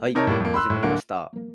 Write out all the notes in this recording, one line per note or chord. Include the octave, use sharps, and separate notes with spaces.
C3 D#4 A#4 C#5 A5
A2 G3 A#3
F2 A#3
B5 C6 E6 F#6
A2
D1 D3 A#3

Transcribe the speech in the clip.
はい、始まりました。